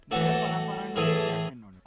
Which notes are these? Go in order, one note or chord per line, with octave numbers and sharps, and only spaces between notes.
A2 E3 A3 F#4 A4
A2 E3 A3 E4 G#4